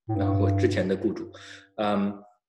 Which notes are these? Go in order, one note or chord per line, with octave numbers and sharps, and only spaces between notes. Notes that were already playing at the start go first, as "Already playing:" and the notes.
A2
G2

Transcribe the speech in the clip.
那我之前的雇主，嗯。